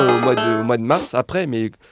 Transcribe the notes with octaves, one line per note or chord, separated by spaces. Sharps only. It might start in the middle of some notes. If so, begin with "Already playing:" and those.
Already playing: G3
G#4
G#4
A3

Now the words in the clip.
euh, au, mois de, au mois de mars après, mais,